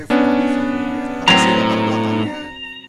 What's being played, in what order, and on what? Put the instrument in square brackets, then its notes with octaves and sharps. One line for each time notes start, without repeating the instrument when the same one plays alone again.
[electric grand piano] B3 C#4 D4
[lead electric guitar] A2 [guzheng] F#3 C4 [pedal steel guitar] A#5